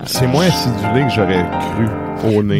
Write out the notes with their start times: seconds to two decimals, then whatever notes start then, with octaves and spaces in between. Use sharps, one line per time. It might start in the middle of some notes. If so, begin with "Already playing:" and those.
0.15 F2 D#5 G5
0.32 F1
0.49 D3 F5 A5
0.66 F1
0.83 F2 F5 A5
1.00 F1 F5 A5
1.18 D3 D#5 G5
1.35 F1 F5 A5
1.52 F2 G5 A#5
1.69 F1
1.87 D3
2.04 F1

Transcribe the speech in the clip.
C'est moins acidulé que j'aurais cru au nez.